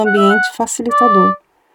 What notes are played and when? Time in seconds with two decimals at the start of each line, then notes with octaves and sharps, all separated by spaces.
0.06 F#5
0.17 E5
0.30 F#5
0.91 D5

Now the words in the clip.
ambiente facilitador,